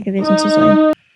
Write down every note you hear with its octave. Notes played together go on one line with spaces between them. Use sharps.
D#4